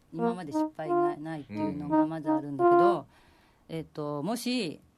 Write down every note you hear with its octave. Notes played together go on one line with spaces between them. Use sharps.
A#3
D#4
F4
D#4
D#4
D#4
F4